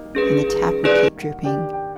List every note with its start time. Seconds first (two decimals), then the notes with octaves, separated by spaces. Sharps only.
0.15 C#4 G#4 B4
0.84 E4 G#4 B4 D5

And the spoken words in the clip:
and the tap would keep dripping,